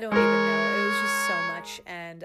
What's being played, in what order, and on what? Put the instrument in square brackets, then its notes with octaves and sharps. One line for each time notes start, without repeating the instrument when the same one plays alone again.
[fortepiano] G#3 A#4 [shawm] C#5